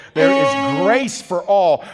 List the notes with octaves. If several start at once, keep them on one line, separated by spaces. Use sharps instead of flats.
C#4 C#5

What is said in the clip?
There is grace for all.